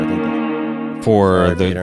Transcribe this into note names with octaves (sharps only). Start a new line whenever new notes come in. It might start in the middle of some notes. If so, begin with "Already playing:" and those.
Already playing: D#3 A#3 C#4
B3 B4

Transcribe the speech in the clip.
I think that's. For Sorry, the, Peter.